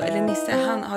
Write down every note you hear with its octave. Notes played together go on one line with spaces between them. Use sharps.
E3
D#4
C4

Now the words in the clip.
eller Nisse, han har